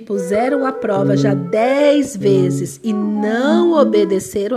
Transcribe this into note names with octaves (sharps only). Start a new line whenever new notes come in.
B4
A4
B4
A4
B4
A4
C#3
B4
A4
C#5
B4
C#3 B4
A4
G#4
A4
F#4
D4
C#4
B3
A3 C#4
D4
A3 E4
E4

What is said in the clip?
puseram à prova já dez vezes e não obedeceram